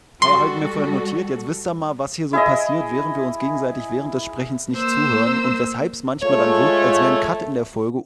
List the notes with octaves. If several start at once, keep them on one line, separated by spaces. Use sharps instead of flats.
G3 F#4 A4 C6
E4 G#4 D#5
A#3 C5 E6
G#3 A3 F4 C#5